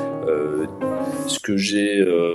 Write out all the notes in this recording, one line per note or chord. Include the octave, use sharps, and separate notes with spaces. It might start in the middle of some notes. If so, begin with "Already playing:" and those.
Already playing: A#2 D#3 C#4 C#5
D#3
D#3
G2
D#3 C4 C5
D#4
C#4
D#3
C#4